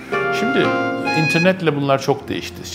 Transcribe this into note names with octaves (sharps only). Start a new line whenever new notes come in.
C#3 A#3 G4 D5 F5 C#6 F6
A#2 C4 C#4
G#5